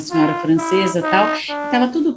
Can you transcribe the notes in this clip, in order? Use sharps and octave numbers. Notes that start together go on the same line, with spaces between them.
F4
E4
D#4
D4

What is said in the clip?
senhora francesa tal, estava tudo